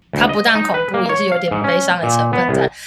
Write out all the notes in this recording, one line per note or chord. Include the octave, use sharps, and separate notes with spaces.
D2
D#5
D#4
B4
A#3
C#5
F5
G#2
C#4
A#2
B3
C2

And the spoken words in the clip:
它不但恐怖，也是有点悲伤的成分在，